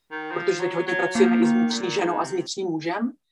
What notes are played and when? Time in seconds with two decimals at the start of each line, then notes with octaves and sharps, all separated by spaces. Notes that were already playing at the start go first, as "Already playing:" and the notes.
0.11 D#3
0.31 F3
0.59 F#3
0.87 F#3
1.15 F3 A#3
1.43 D#3
1.71 A#2
1.99 G#2
2.20 C3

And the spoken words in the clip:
protože teď hodně pracujeme i s vnitřní ženou a s vnitřním mužem,